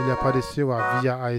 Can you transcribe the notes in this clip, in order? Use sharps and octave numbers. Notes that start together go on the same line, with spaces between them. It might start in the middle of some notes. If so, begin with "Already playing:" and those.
Already playing: A#4 C#5
B3 D#4 F#4
F#3 B3 F#4 B4 D#5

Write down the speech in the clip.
ele apareceu havia a